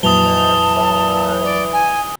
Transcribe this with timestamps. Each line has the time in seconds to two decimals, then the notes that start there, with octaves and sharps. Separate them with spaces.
0.03 F2 A#2 E3 F#3 A5 D#6 F7 G7
1.44 D5
1.73 G#5